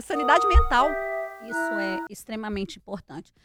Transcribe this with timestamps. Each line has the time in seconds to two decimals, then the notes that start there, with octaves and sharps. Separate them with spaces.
0.11 A#4 F#5 D#6
0.76 G4 E5
1.49 E4 A#5 F#6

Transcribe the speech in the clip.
sanidade mental. Isso é extremamente importante.